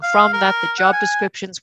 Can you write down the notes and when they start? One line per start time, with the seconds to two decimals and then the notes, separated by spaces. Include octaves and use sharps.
0.03 F5
0.33 A#4
0.79 F#5
0.93 G#5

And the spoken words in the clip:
from that the job descriptions